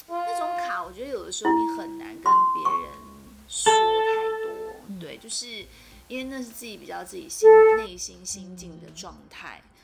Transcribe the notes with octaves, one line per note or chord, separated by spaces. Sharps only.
F4
E4
C6
C#6
A4
A4